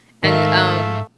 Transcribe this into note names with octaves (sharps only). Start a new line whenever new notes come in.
G#2 D#3 A3 E5 F5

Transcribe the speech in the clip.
And um,